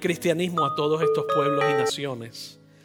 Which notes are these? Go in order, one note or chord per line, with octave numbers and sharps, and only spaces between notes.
D#6
A4
C#5 D#6
A4 G5 A#6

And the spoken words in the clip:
cristianismo a todos estos pueblos y naciones,